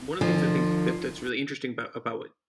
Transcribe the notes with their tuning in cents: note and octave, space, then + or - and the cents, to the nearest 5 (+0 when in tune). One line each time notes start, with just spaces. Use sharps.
D3 +40 F3 +0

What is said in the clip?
One of the things I mm-hmm. think that that's really interesting about, about what